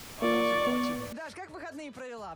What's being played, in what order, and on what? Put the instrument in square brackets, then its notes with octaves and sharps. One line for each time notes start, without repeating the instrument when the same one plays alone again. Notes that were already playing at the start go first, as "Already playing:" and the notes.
[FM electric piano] A#3 F4 [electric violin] D5 C#6
[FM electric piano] B3